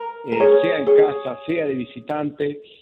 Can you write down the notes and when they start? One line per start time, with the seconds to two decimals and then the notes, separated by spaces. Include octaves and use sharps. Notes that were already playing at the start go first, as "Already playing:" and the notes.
Already playing: A#4
0.32 A#4
0.40 G#4 C#5
0.86 G#4 C#5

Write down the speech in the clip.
eh, sea en casa, sea de visitante.